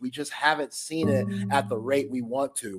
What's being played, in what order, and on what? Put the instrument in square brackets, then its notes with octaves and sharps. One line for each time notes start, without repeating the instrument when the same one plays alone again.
[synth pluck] A2 G3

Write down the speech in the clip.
We just haven't seen it at the rate we want to.